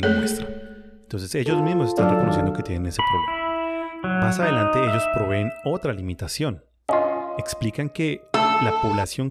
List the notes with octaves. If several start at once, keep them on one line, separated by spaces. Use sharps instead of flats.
G#3 A3 G#4 A4 C#5
F4 A4
F#3 D4 A4 D5 F5
D#3
B5
E4
F#3
D#4
E5
C#4 F4 D#5
A3 A4 E6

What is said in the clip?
la muestra. Entonces ellos mismos están reconociendo que tienen ese problema. Más adelante ellos proveen otra limitación. Explican que la población